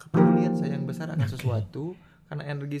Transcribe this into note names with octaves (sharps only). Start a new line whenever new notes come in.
D#3 F3 F#3 A#3 G4 A#4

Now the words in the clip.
kepedulian saya yang besar akan sesuatu, karena energi